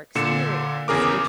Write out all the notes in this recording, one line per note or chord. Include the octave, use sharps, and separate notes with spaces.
A#2 D3 C#7 E7
E2 C#3 G#4 A#4 D6